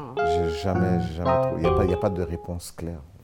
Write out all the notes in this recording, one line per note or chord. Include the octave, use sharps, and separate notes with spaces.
G#4 F5
A2 F3 F#5
C3 C5 E5 G5 A#5 D#6
G1 E2 F#4 G4 C5 D6
G#4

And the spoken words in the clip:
Hein? J'ai jamais, jamais trouvé. Il n'y a, pas, a pas de réponse claire.